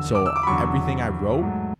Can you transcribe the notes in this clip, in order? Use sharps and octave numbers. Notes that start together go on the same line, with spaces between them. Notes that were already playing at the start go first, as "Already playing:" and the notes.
Already playing: E2 D3 F#3 E6
D6
E6
D6
B5
E2 D3 F#3 C#6
G#2 F#3 A3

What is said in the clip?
So everything I wrote,